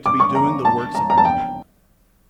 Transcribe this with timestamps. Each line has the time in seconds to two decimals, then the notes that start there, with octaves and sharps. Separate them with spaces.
0.06 D6
0.20 C#6
0.35 A#5
0.65 A5
0.95 A#5
1.10 A#5
1.18 A5
1.25 G5